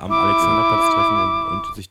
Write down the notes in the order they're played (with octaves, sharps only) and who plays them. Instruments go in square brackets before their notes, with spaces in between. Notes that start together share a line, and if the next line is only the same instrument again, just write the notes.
[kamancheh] E4 [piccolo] D6